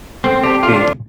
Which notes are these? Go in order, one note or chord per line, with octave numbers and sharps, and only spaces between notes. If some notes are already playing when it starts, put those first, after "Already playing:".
C4 A4
G4 D5 A5
F4 A4
D4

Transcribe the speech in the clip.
Okay,